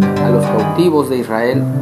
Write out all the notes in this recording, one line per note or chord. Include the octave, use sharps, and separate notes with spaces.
B2 F3 C4 G4
D3 E5 C6
D#3 G3 G#3 F#4 D#5
D#3 E3 G#4 D#5 B5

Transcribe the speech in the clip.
a los cautivos de Israel,